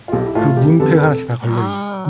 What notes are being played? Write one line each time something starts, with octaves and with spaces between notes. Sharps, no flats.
F4
B1 G4
E4
A2 E3 A3 F4
F1 G4
F2 D3 G3 B3 A4
B4
F1 A4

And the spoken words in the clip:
그 문패가 하나씩 다 걸려 아.